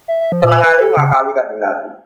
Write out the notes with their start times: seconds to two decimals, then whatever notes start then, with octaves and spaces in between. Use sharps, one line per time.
0.08 E5
0.21 E5
0.32 F3
0.43 A#2
0.64 B4
0.80 A4
0.97 C#3